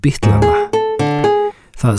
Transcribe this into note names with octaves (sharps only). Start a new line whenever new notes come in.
G#2
G#4
A4
D3
G#4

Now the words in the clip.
býtlana. Það